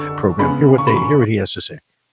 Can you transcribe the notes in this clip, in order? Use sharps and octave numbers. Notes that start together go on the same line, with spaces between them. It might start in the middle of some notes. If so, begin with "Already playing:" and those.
Already playing: D3 D4 C#6 E6
C#3 G#3 B3 B5
C#6
B5
C#6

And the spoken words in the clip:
program. Hear what they hear what he has to